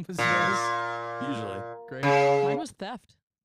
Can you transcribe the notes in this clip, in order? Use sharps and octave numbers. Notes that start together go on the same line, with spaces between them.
A#2
C#3